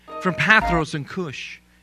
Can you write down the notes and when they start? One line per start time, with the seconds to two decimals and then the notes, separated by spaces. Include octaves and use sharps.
0.08 D#4 A#4 D#5
0.61 G#1 C#4 D#5 F5 A#5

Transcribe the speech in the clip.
from Pathros and Cush,